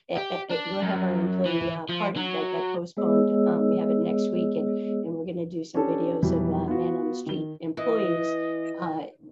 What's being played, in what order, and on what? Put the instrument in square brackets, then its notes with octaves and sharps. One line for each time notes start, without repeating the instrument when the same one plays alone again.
[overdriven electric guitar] G4
D4
F#2
E3
F3
F#3
[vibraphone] G#3 B3 G#4 C#5 D#5 E6
[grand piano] C#4 D4 G4 A4
F2 B2 E3 F#3 G3
B3 F4 F#4
D#3 G7
[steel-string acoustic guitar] E3 [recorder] D#5